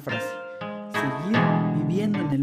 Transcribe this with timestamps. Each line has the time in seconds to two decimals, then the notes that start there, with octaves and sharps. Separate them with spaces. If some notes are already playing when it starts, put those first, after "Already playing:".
0.09 F4 A#4 C5 F5
0.61 G#3
0.94 A3 D#4 E4 F#4 G#4
1.34 B2 D3 E3 G3 G#3 D4
2.14 D3